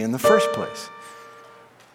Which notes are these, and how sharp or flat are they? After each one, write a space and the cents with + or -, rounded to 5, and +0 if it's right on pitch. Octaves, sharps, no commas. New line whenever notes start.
A#4 -25 D5 +0